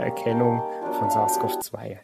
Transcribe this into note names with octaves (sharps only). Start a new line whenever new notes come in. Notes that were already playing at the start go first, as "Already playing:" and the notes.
Already playing: G3 A#3 C#4 D#4
A#3 D#4 G5 A5
F#3 B3 D4 F4
E5
F5
F#5
G5
G3 B3 E4 F#5 G#5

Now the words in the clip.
Erkennung von SARS-CoV-2